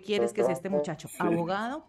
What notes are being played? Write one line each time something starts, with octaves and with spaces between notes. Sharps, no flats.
A#2
A#2
C3
D3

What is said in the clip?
quieres que sea este muchacho? ¿Abogado?